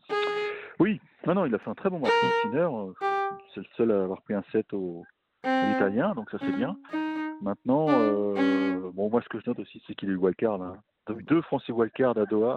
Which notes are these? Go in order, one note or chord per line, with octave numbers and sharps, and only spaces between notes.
G#4
A#4
G4
C4
C#4
D#4
D4
C#4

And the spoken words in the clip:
Oui, non, non, il a fait un très bon match contre Mm. Sinner. euh, C'est le seul à avoir pris un set au, à l'italien, donc ça c'est bien. Maintenant, euh, bon, moi ce que je note aussi, c'est qu'il est eu wildcard. T'as eu deux Français wildcard à Doha.